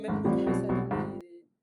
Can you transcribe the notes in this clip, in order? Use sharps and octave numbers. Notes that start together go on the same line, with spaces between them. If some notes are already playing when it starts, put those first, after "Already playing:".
Already playing: C#3 A3
G#1 G#2
A1 A2 G3 C4 F4
B1 B2
B1 B2
G#1 G#2